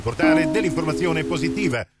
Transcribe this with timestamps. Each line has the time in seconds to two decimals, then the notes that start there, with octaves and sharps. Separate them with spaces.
0.23 C4 D#4
0.51 E4
0.79 G#4
1.07 C4
1.35 C4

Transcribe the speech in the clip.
portale dell'informazione positiva,